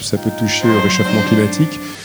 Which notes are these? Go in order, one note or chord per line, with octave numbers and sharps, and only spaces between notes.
D#4 F4 G5
F3 F#3 C5
C4 D4 D#4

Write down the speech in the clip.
ça peut toucher au réchauffement climatique,